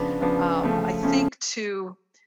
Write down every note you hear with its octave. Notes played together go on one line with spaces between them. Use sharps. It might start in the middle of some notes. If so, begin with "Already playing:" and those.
Already playing: C#3 F3 B3 D4
C#3 F3 B3 D4
C#3 F3 A3 C#4
C#3 F3 A3 C#4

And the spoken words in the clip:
Um, I think to